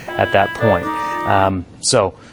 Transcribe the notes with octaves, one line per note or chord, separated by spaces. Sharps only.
E4 F4 D#5 G5
D4 A4 D5 A#5
D#4 D5 D6
F4
D5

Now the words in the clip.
at that point. Um, so